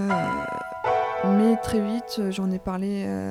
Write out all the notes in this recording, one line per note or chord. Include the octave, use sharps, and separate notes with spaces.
E5 F#5 B5 F6 C7
A4 B4 E5 F#5 G5 C#6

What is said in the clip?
mais très vite, j'en ai parlé,